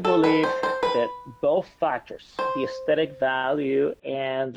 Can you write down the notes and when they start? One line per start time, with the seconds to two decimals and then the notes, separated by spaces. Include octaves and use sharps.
0.05 A4
0.24 B4
0.43 C5
0.63 C5
0.83 B4
2.39 C5